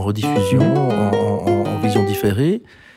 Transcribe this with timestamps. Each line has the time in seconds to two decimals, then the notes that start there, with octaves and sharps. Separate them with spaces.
0.23 D3
0.36 B4
0.60 E4
0.75 F#4
0.90 G#3
1.13 A#4
1.47 F4
1.65 D#3
1.83 B3
1.95 G4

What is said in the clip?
rediffusion, en- en- en vision différée,